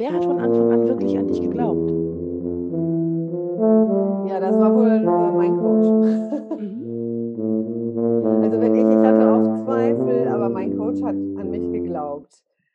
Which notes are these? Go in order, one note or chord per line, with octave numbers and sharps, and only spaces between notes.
F3
A#2
G2
F2
E2
F2
F2
E3
F3
A3
G3
A3
F3
F3
A3
A#2
A2
A#2
A#2
A2
A2
A#2
C3
A#2
G2
F2